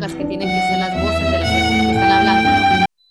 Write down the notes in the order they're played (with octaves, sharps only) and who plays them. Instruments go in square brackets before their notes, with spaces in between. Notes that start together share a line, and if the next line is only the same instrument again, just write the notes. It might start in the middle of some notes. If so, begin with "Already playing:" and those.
Already playing: [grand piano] E3
D4
[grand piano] F#3 [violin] F#5
[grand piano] F#3
[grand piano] E2 [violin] E5
[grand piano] E2
[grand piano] A2 [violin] F#5
[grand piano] A3
[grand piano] A2 [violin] G5
[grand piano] A3
G2
F#3